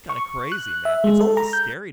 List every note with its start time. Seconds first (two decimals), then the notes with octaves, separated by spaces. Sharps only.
0.09 C#6
0.52 F#6
0.85 E5
1.04 G#3
1.21 A4
1.37 A#5
1.53 G6